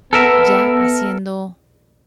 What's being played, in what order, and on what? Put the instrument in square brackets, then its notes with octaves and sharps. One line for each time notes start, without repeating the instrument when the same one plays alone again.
[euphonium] B3 [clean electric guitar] A4 A#4 E5